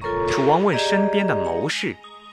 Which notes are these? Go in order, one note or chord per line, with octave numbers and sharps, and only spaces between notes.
F4 A4 A#4 C#5 A#5 C#6
G4 G#4 D5 D#5 A#5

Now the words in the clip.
楚王问身边的谋士